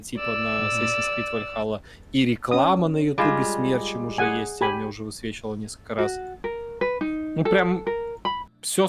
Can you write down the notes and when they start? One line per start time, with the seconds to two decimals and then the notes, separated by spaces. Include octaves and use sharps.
0.17 D5 E6
2.51 C#4 D#6
3.18 G3 G#3 F4
4.18 G#4 F#5 G#5
4.61 G4 G#5 B5
5.98 F#4
6.44 A#4
6.81 B4
7.01 D#4
7.45 A4
7.87 A#4
8.25 B5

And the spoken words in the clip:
типа на uh-huh. Assassin's Creed Valhalla, и реклама на Ютубе с мерчем уже есть, я мне уже высвечивала несколько раз. Ну, прям все